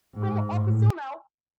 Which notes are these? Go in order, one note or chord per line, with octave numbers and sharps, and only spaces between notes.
G#2
A2